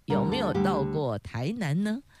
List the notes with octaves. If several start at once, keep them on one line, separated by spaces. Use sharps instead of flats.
D2 D3 G3 A#4
A4
D2 D3 G3 G4